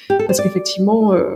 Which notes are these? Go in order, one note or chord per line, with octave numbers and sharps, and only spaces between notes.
G4
A4
C5
D5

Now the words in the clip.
parce qu'effectivement,